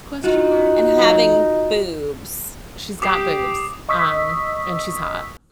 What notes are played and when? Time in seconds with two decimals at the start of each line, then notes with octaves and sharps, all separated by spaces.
0.24 D#4 F4 F#4
3.02 G4 D6 D#6 C7
3.89 D#5 C#6 D#6 E6 B6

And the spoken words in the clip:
Question mark And having boobs. she's got boobs um and she's hot.